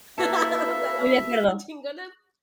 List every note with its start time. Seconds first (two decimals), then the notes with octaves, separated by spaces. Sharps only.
0.18 A#3 E4 F#4 A4 B4 E5 A5